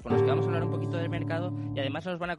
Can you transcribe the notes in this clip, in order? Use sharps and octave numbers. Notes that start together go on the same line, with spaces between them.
A2 D3 A#3 C#4 G4 A4